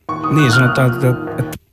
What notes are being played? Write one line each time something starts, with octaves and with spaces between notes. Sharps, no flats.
D#2 C#6
D#6
D#3
F#6
A#3 F6
A#3 D#6
F3
D#2
D#2